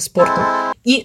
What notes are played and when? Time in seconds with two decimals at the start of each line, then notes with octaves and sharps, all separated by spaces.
0.18 G#3 C4 E4 A4
0.40 A4
0.53 A4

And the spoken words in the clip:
спортом, и